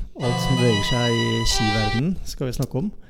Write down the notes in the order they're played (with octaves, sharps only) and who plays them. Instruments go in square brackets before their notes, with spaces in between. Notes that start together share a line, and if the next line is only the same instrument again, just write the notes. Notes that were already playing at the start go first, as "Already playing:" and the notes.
[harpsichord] B2 D3 F3 [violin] B5
[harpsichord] D#5 G#5 C6
[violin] G4